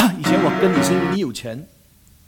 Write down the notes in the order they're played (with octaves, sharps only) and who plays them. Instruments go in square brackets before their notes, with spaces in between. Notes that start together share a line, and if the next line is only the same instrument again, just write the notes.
[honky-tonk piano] C2 C3 D#3 F#3 [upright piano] F4
[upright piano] F#4
A#4
[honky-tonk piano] D#2 C#3 F#3 C#4 [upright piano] A#4
[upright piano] F#4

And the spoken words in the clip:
以前我跟你是因为你有钱，